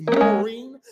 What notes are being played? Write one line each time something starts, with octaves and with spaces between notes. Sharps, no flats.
G#3 A#3 B3 C#4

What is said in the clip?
Maureen